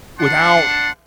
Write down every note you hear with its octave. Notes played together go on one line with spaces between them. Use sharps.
D4 F#5 A5 C6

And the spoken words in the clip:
without